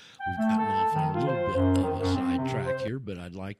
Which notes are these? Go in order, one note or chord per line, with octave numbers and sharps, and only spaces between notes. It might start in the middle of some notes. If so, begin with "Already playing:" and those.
G5
A3
A4
D#3
F4
C5
F#2
D#3
F#2
C4
C3
C5